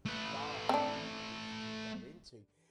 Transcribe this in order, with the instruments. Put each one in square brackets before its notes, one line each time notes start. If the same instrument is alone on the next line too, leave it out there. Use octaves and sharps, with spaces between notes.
[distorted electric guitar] A3 B4
[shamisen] C4 D4